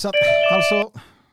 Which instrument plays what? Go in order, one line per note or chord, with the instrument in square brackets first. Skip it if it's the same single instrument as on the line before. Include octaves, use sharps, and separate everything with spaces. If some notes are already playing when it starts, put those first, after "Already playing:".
[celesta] D5 [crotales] A6 D7 F#7
[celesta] E5
[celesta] E5 [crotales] D6 A6 E7 G7
[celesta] E5